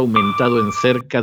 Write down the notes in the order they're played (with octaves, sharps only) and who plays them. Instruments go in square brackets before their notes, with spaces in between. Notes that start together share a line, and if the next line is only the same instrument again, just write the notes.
[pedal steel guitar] D6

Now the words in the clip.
ha aumentado en cerca